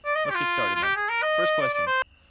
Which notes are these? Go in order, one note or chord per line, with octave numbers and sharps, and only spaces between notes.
D5
D#5
D5
G4
F4
F4
G4
G#4
A#4
D#5
D5
D5
C5